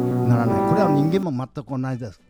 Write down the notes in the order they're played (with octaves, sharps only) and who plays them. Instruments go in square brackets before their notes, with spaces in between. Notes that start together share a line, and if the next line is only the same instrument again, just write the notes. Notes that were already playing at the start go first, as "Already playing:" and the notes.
Already playing: [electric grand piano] B2 C#4 [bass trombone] F#3
[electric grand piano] B2
B3
[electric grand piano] A2 [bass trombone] G3
[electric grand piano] A2
B3
C#4